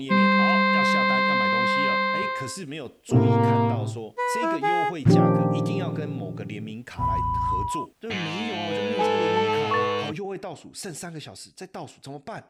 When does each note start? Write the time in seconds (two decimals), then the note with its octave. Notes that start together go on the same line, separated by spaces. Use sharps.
0.10 G3 C5
3.11 A2 C3 A#3
4.18 B4
4.42 E4
4.62 G#4
5.05 A#2 D#3 F3 C#4 D4 G4
6.99 E1 A1 B2 B5
8.11 G#2
8.65 B4
8.99 A4 G#5
9.37 A5
9.71 B4 C#6 A6